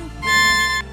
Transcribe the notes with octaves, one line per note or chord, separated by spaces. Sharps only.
C6 A6